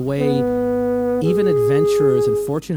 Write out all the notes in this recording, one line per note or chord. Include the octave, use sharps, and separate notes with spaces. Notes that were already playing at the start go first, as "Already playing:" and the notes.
B3
G#4